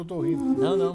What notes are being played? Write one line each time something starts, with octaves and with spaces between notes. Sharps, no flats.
E4
C#4
C4
G4
G4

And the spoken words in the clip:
eu tô rindo. Não, não,